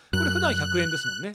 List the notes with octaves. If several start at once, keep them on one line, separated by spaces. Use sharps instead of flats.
F#2 F#6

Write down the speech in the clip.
これ普段100円ですもんね。